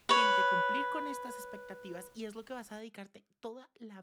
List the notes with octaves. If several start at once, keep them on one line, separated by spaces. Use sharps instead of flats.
B4 C#5